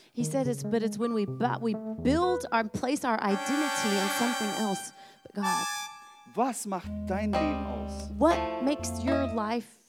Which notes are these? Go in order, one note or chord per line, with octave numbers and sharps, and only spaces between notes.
D#3
C#3
G#3
D6
C3
A3
E2
B4
C#4 D4 G5
G#5 A5 D6
E2 G#3
D2 G3 C4 D#5
F3 A3 E4
F2 A#3
E4 D#5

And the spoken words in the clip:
He said it's but it's when we bu- we build our place our identity on something else but God. Was macht dein Leben aus? What makes your life